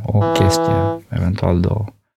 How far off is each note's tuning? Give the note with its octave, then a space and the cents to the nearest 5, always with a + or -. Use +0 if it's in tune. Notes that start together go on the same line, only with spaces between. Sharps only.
E3 +5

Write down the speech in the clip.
O chestie, eventual două.